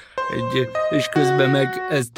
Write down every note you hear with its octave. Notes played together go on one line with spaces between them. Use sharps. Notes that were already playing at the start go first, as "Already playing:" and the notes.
C5
D#5
F#4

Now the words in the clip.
egy, és közben meg ezt